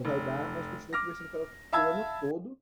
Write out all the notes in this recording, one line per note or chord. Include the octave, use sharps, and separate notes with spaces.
F1
D6 F6 A#6
E5 F5 A5 B5 E6 G#6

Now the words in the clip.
não vai dar, mas continuei conversando com ela pro ano todo.